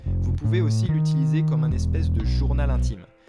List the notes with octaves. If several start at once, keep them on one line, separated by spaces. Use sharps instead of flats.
F1
A2
D#3
E1
B1